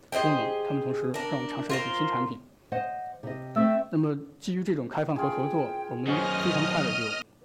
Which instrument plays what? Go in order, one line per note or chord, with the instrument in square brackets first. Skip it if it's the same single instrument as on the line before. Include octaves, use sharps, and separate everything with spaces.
[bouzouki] G4 G#4 C5 D#5
D4 A#4
F4 A#4 C5
[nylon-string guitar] C5 D#5 F#5
C3 D#5
[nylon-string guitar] A3 C4 [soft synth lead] E5
[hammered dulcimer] F4 G#4 [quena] G5
[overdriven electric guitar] F#2 D#3 [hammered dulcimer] B2 C#4 [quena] C5 [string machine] D#5 D#6 F6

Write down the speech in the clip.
功能。他们同时让我们尝试一种新产品。那么基于这种开放和合作，我们非常快的就